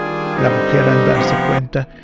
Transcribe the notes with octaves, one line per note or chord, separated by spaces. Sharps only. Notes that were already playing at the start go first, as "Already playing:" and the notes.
Already playing: D#3 G3 D4 F4 G#4
G2 D3 G3 C4 D#4
C3 F3 B3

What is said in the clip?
La mujer al darse cuenta